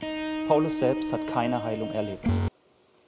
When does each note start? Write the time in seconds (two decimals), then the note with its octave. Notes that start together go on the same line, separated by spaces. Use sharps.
0.03 D#4
2.26 F#2 A#3